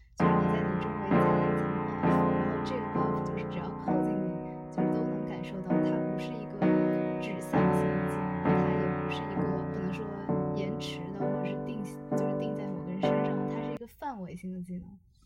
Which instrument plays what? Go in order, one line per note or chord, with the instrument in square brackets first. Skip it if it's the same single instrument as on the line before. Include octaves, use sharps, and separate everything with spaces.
[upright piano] F2 D3 F3 G#3 C4
F2 D3 F3 G#3 C4
F2 D3 F3 G#3 C4
F2 D3 F3 G#3 C4
D#3 F#3 B3 D#4
D#3 F#3 B3 D#4
D#3 F#3 B3 D#4
D#3 F#3 B3 D#4
F2 D3 F#3
F2 D3 F#3
F2 D3 F#3
F2 D3 F#3
D3 G3 B3 D4
D3 G3 B3 D4
D3 G3 B3 D4